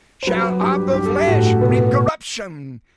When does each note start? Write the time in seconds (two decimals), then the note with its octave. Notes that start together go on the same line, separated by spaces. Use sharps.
0.23 C5
0.27 F#3 B4
0.60 G2 G4
0.93 G3 G4
1.06 A4
1.17 G4
1.27 A2 F#4
1.61 B2 B3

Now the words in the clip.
shall of the flesh reap corruption,